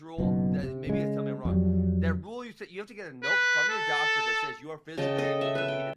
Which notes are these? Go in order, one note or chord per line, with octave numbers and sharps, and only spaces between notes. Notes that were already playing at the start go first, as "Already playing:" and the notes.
F#1 B1 B2
C3
C#3 G#3
F2 F#3 G3
B4
A4
C#3 D#5 G5 A5
A4 D#5
E5
B4 E5
G5